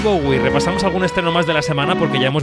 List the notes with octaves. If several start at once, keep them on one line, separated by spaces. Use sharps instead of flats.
F2 F3 G#3 C#4 A#4
B4
C#3 G#3 B3 D#4 F#4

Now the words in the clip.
Bowie repasamos algún estreno más de la semana porque ya hemos